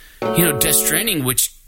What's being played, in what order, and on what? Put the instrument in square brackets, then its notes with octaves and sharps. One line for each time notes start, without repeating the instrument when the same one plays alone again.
[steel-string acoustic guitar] F#3 A3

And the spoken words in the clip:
you know, Death Stranding, which